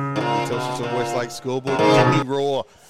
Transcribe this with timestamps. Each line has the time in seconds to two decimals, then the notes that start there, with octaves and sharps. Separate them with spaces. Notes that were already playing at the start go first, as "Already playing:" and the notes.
Already playing: C#3
0.16 G#2
0.21 A#2
0.52 B2
0.83 A#2
1.67 F#2
1.79 G#2 D#3
1.88 C#3
1.97 B2
2.06 C#3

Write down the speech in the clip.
on the Telstra Store Westlake scoreboard. And didn't he roar